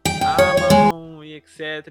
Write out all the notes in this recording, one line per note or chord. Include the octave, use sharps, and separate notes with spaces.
G5
G5
C#5
C#5
G#3